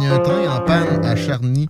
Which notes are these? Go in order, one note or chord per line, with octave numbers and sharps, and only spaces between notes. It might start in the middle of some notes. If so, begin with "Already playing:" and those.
Already playing: G#3
F3
C#4
F3
G2 E3
G2
G2